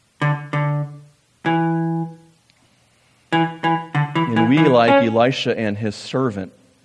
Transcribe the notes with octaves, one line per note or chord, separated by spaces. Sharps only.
D3
D3
E3
E3
E3
D3
E3
E3
E3
C#4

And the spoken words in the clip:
And we, like Elisha and his servant,